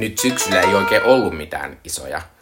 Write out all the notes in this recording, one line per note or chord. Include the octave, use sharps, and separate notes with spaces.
B4
E4
A4
E5
A#4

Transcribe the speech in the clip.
nyt syksyllä ei oikein ollut mitään isoja